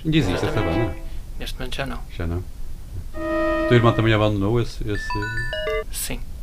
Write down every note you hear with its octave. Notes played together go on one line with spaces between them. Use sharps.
A#2 D3 E3 G3 A#3 B3
A2 E3 C4 E4
E4 D#5
A6
B5
F#6
A6
D#5
A4